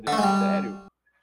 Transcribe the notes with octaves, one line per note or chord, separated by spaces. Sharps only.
D3
A3
G#3
G3